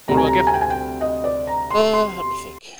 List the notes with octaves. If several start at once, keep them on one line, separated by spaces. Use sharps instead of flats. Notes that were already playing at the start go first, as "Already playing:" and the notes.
D2 C3 G3 A#5
G#5
A#5
A#5
G#5
G5
G#5
G5
D#5
D5
A#5
C6
C6